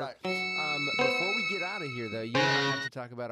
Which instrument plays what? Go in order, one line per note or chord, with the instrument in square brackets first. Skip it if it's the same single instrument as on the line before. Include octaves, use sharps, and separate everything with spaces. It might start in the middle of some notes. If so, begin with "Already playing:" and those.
[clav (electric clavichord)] F#3 [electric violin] E6 C#7
[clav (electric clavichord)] B3 C5
[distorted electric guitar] C#3 [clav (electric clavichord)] C5 [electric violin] F#6 A#6